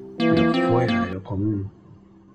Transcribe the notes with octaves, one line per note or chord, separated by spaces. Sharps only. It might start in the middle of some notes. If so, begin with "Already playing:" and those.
E3 A#3
A#3
F3 C4
A#3